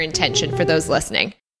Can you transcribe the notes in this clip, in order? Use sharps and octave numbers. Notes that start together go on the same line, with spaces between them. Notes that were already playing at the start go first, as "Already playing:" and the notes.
A2 F#4
G4
B2 G#4
E2 G4
E2